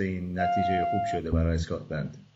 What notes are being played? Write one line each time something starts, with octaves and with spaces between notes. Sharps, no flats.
F5
E2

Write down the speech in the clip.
این نتیجه خوب شده برای اسکاتلند؟